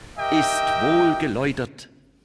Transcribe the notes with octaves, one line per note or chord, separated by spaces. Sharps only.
G4 A#4 D#5 E5 G5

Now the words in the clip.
ist wohl geläutert